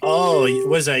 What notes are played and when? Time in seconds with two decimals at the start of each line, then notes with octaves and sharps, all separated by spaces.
0.03 G4
0.33 G4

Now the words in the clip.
Oh, was that?